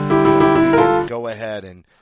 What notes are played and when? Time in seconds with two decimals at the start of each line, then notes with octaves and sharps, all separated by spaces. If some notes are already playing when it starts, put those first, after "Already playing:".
Already playing: D3 G3
0.10 E4 G4
0.25 E4 G4
0.40 E4 G4
0.55 E4
0.73 A#4
0.77 F4 A4